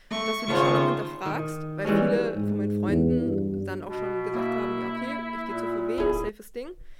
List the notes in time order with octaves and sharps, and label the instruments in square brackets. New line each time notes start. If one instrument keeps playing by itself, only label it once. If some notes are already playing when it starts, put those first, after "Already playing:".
[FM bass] A3 [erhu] C#6
[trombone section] G#1 [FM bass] C#3 [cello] F4 C5
[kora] D#3
E3 G3 G#3 C#4
[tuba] G#2
E2
G2
[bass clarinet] B2
[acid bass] A#3 [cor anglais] E4
[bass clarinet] A#2
[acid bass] D1 [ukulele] E4 G#4